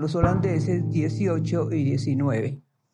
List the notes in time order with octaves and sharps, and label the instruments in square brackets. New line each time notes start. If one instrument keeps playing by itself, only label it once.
[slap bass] A2 D3 E3 G3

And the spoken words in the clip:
los holandeses, XVIII y XIX.